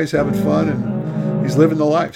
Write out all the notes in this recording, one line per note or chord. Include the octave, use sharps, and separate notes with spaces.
A1 F#2 G3 A3
C3 D#3 E3 F#3 G#3 A3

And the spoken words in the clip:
He's having fun and he's living the life.